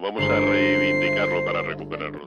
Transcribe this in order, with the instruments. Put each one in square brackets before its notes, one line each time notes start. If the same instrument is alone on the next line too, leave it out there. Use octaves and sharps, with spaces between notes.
[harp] G1 G#3 [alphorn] C5 [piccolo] C7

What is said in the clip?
Vamos a reivindicarlo para recuperarlo.